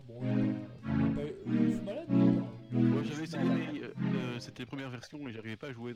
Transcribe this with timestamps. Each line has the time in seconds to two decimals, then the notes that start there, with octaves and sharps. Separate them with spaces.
0.18 B2 G#3 C4 D#4
0.80 F2 C#3 E3 A3 C#4
1.44 B2 G3 A#3 D#4
2.06 B2 F#3 A3 C#4 E4
2.69 B2 G#3 B3 E4
3.31 C3 F3 A3 C4
3.94 C3 F3 G#3 C4 D#4